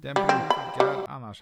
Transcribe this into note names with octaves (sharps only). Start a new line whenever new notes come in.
G3
C4
B5
G3